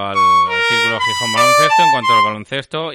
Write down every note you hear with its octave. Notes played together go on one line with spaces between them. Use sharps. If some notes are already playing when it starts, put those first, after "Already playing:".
C#6
A#4
B5
D5
A5
C6